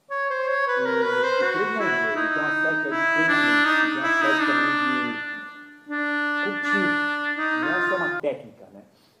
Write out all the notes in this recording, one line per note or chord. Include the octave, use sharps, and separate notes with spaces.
C#5
C5
C#5
B4
A#4
B4
C5
F#4
E4
D#4
E4
D4
D#4
E4
D#4
D4
D4
D4
D#4
F4
F4